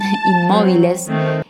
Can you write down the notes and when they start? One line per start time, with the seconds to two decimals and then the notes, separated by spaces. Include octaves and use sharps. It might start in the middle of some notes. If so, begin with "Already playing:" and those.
Already playing: A5
0.49 F#3 C4
1.07 D#3 A3 C4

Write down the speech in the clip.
inmóviles,